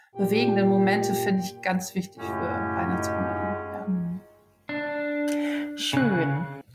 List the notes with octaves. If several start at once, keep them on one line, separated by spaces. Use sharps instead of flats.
A#2 G4 G5
F#2 A2 C#3 G#3 C#4 F4 G4
D#4
G#3
D4
C#3 F#6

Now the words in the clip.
bewegenden Momente finde ich ganz wichtig für Weihnachtsromane. Ja. Mhm. Schön.